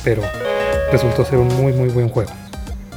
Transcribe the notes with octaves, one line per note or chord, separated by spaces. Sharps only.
D#5
B4
G#3 C#5
D#5
C#5
G#3 C#5
F#3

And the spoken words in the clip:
pero resultó ser un muy muy buen juego.